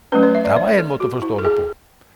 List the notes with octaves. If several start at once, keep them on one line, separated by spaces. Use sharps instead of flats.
F#3 A3 C#4 B4
C#5
E5
D5
C#5
A4
F#4
E4
A4
G#4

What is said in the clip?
Det er bare én måte å forstå det på.